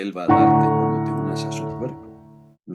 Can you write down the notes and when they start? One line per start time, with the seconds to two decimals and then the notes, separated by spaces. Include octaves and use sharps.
0.28 A2 D3 F#5 A#5 C#6